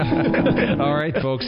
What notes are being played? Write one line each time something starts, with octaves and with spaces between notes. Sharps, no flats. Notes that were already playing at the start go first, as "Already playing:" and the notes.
Already playing: E2
E3
F2
G1
A#1
E3